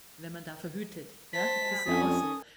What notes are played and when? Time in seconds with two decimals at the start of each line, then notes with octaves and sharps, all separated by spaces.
1.33 C5 A5 B6
1.87 F2 C#4 A4 G#5 D#6